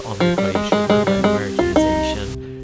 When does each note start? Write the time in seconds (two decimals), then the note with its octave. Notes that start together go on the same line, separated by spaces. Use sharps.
0.20 F3
0.38 G3
0.55 G#3
0.72 G#3
0.90 G#3
1.07 G3
1.24 G#3
1.59 F4
1.76 D#4